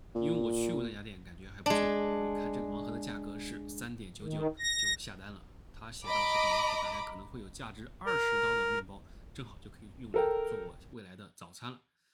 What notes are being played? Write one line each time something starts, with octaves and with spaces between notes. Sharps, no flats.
A#2
G#3 D4
D#3
A#6
D#5 A#5 B5 D6
A#4
A4 A#4 G5